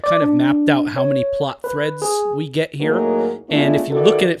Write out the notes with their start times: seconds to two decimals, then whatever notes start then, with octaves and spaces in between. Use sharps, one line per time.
0.04 D5
0.22 D4
0.96 C#5
1.64 B4
2.02 G#4
2.81 A2 F#3 A#3 D#4 G#4 A#4
3.49 G#3 A3 B3 D4 E4 F4
3.91 D#3 E4 F#4 A4 B4 D5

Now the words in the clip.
kind of mapped out how many plot threads we get here. And if you look at it